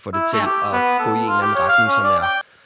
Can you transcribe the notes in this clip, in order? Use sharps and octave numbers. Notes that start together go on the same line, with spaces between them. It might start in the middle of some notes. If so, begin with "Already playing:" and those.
E4
A3
G4
B3
A4
F4
G4
C#5
F5
C#4
D5
G5